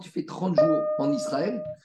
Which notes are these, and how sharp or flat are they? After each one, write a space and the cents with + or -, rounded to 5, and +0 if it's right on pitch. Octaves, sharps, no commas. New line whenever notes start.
D#5 -30